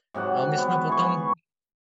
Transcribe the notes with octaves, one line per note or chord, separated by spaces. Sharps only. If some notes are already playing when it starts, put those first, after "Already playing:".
G#2 C3 F#3 F#5
B3
E3 C#6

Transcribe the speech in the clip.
No a my jsme potom